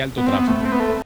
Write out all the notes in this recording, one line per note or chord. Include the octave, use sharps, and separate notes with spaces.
B3
C4
B3
A3
C4
B3
A3